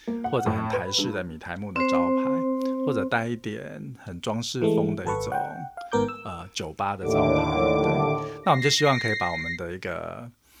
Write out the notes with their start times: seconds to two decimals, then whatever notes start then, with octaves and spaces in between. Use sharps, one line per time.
0.07 A#3
0.24 F#5
0.46 A2
0.73 B4
0.98 G2
1.76 C4 C5
4.62 E3 G#3 A3
5.05 G#1 A4 B4 C#6
5.32 F#5 G5
5.77 F5
5.92 G#1 G#2 B3 A#4 D6 G6
6.08 E6
7.01 D#2 A2 D3 D6
8.43 A#6 C7